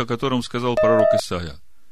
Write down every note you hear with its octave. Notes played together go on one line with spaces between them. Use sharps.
D#5
E5